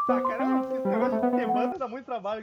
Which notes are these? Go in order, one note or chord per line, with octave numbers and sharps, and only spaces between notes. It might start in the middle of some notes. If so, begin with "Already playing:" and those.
Already playing: D6
B3 C5
C6
C4 C5
C5
C5
G3 C5
A3
B3 C5
A3
B3 E5
B3 F#5
A3
F#5
B3